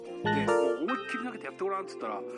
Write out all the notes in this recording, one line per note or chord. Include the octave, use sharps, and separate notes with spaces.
A1 G#3 A5 F#6 A#6
F4 A4 A#4 D5 F6
D#6 E6 G6 A#6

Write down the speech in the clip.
で、もう思いっきり投げてやってごらんって言ったら、